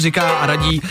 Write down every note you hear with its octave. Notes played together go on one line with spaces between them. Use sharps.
C5
A3 B3 G4 B4